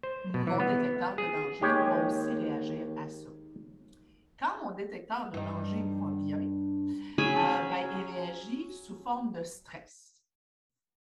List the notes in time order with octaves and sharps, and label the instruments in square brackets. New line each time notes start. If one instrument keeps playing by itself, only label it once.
[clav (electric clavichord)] C5
B2
E3
B3
G#4
[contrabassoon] D#2 [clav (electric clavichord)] G#3 G4 C#5
[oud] G2 D#4
[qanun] F#3 C#4 G#4 B5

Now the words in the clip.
mon détecteur de danger va aussi réagir à ça. Quand mon détecteur de danger va bien, ben, il réagit sous forme de stress.